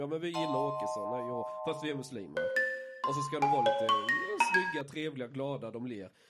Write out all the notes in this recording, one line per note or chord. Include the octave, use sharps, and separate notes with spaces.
D#5 F#5 A5 C6
C5
A6
C6
G#5
C#5
C#6
A#6
A#5
G#6